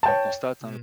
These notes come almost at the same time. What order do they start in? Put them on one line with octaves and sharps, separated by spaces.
A5 G5 C#5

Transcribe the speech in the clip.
On le constate, hein, le mmh.